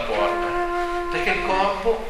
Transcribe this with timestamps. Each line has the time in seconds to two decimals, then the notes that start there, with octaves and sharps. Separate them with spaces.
0.15 F4
1.26 F#4
1.35 F4
1.50 D4